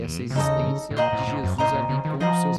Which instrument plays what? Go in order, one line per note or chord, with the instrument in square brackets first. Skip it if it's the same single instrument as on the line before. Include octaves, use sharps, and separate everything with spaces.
[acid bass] C3
[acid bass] C#3 [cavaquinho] D#4 A4 D#5
[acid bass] A2
[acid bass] A#2 [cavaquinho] C5 D#5 F#5 A#5
[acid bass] A2
A2
F#2
[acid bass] A2 [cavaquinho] C5 D#5 A#5
[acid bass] A#2
C#3
D#3
[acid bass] F3 [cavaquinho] C5 D#5 F#5 A#5